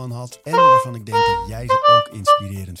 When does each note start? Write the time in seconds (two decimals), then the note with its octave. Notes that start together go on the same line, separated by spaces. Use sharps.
0.54 A#4
0.58 C5
1.14 A#4
1.70 C5
1.84 D5
2.27 D5